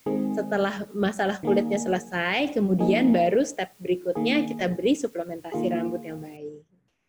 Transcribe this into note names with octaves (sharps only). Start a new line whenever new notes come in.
D#3 G#3 C4 G#4
D#3 A#3 G#4
F3 A#3 D#4 G#4
D#3 A#3 G#4
D#3 A#3 F4 G#4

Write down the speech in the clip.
Setelah masalah kulitnya selesai, kemudian baru step berikutnya kita beri suplementasi rambut yang baik.